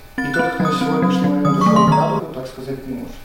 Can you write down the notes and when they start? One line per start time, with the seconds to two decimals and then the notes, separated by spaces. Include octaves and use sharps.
0.18 C4 A6
0.34 F#6
0.39 C4
0.60 F#3
0.65 D#6
0.81 C4
1.02 F#3
1.24 F#3
1.45 D#3 D#6
1.61 A3 C#6
1.76 C6
1.88 D#3 A#5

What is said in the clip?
и тот, кто на сегодняшний момент ушел на радугу, так сказать не может.